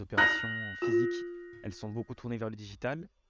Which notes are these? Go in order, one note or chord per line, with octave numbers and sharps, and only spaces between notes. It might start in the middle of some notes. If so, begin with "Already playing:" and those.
F6 F#6 A#6
F4